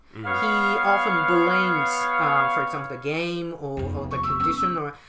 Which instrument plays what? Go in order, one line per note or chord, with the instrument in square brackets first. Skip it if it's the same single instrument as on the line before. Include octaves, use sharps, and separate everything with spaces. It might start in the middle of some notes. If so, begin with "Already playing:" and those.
[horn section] B3 C#5 F5
[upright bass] F1 E2
[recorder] C#6
E6
[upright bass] B3 C#4 [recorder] E6